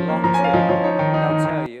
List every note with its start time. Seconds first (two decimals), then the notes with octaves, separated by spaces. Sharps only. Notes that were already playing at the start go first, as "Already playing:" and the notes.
Already playing: F3 C#4
0.09 A#3
0.24 F3 A#5
0.34 C#4 G#5
0.44 F5
0.54 F3 D#5
0.69 F3 C#5
0.84 D#4 C#5
0.99 D#3
1.14 D#4
1.30 D#3
1.45 D#3